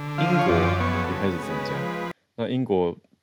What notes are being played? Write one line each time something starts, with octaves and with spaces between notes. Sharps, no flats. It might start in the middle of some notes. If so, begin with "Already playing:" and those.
Already playing: D3
F3 F5
C#5
F#2 D5
B3 C#5
G#4
A4
C#3
G#3
B4
F3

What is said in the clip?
英国也开始增加。那英国